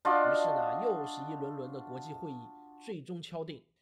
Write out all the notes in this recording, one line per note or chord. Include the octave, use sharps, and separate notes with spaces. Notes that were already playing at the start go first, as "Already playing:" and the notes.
D4 F4 F#4 D#5